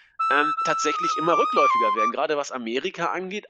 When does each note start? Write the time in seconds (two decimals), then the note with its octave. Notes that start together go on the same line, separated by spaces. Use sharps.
0.19 E6
0.57 E6
0.95 D#6
1.03 E6
1.11 D#6
1.32 D6
1.44 D#6
1.57 D6
1.70 C6
1.96 D6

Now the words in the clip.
ähm, tatsächlich immer rückläufiger werden, gerade was Amerika angeht.